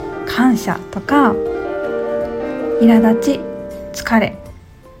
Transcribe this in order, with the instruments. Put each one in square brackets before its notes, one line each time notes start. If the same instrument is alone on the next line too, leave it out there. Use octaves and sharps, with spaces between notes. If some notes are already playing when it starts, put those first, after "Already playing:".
Already playing: [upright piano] D#4 F4 G4 A4
D#4 G4
[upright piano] D#4 G4 [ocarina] A#4
[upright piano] F4
G4
D4 F4
A#3 D4
A#3 D4
A#3 D4
C4 D#4
[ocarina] C5
[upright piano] C4 D#4 [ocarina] A#4
[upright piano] D4
A3 C4
G3 A#3
A3 C4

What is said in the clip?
感謝とか苛立ち疲れ